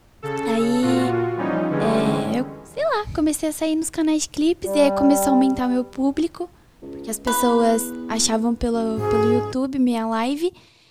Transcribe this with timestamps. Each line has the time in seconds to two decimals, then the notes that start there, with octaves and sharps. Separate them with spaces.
0.22 C#3 A4
0.82 A#2 F4 F#4
1.37 E3 F3 G3 C#4 D#4
1.70 D3 E3 G3 G#3 C#4
4.65 G3
6.82 C#2
7.27 E2 B4
8.74 F#2
8.97 G#2 G#4